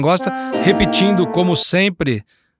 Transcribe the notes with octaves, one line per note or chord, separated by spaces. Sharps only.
C4
A2 A3 A#3 D#4 G4
A3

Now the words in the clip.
gosta. Repetindo, como sempre,